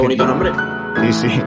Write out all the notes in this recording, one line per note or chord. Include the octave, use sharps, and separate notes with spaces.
E2 C#3 F#3 A3 E6
F#6
A1 A2 E3 G#6